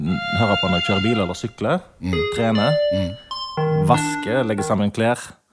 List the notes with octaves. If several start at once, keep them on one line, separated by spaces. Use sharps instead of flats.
F5
G#4
D5
C6
D#3
D4
D#3